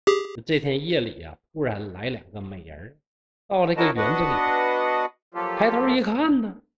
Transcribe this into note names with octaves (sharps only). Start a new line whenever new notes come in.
G4 G#4
C#4 E4 F#4 A#4 D#5 A5
B3 D4 F#4 B4 D#5 F#5
F3 F#3 A#3 F4 G4 A4